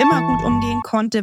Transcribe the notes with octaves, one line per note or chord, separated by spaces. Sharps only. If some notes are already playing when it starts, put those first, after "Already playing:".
Already playing: A5 C#6
E3
G1
G2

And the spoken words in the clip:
immer gut umgehen konnte,